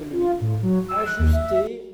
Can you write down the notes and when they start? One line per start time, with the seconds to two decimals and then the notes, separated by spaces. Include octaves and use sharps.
0.13 F4
0.41 A2
0.63 F#3
0.88 E6
1.06 F#6
1.19 D#2
1.32 E5